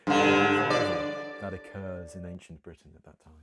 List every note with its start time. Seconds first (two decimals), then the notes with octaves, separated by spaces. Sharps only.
0.07 G2 D3
0.70 D5